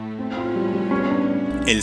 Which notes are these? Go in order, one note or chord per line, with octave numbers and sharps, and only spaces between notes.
C4
F4
G3
G3
B3 C#4
D4